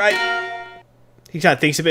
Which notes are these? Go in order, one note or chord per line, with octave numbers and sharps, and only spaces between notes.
F#4 A#4 F5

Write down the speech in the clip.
I. He kind of thinks of it.